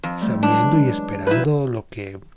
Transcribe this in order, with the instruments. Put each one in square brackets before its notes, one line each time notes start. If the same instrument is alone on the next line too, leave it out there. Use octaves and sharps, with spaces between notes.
[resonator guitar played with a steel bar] F2
[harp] G3 A3
[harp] E3 F#3 G#3 [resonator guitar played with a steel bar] D4
[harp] G2 F3 D#4 [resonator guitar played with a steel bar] E4 B4